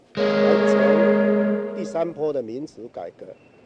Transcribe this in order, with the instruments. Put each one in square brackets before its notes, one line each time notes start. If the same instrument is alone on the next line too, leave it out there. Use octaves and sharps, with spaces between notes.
[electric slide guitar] G#3 A#3 [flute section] G#4 A#4 C#5